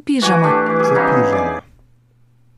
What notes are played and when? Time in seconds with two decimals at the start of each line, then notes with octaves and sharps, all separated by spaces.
0.22 E3 F#4 G#5 D6
0.44 A3 D4 G4
0.66 E3
0.79 G3 G#4
0.95 C#3 B3 D#4 E4
1.32 G#4 D5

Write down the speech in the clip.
піжама. Це піжама.